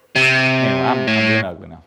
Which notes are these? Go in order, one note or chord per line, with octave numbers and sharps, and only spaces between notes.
C3
A2